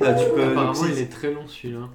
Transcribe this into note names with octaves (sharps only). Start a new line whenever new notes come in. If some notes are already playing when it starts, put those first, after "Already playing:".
G#4
F5
B4
A#4
E4